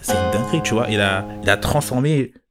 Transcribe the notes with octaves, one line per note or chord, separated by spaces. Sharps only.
G#2 G#4 C5 F#5 G#5